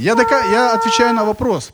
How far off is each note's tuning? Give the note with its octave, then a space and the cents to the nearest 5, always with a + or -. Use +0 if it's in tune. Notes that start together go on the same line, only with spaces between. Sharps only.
A#4 -45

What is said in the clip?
Я, дока... я отвечаю на вопрос,